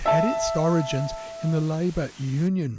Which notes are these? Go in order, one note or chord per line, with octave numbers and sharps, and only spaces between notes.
E5 A5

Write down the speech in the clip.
had its origins in the labour union